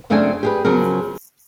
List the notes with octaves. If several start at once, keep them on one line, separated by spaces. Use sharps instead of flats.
F#2 C#3 A3 C4 D4 G#5
G4 G#4 B4
C#3 F3 F#3 G#4 A#4